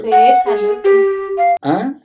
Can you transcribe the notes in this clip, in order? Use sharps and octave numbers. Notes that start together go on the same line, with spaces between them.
F#5
G#4
G4
F5